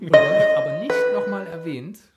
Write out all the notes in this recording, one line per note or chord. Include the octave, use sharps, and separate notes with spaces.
D#5
B4